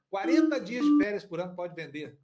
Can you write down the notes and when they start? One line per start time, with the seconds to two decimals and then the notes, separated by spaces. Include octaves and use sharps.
0.24 E4
0.30 D#4
0.80 D4